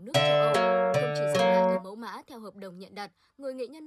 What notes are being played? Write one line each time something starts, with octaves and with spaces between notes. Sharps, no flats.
D3 E5
F#3 A#3
D3
F#3 A#3